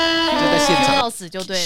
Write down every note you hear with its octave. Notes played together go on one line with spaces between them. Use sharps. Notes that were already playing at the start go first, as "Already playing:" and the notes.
Already playing: E4
D#4
D4
C#4